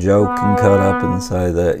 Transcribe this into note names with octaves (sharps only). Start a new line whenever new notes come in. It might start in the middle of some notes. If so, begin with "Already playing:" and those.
B3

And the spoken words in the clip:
joke and cut up and say that,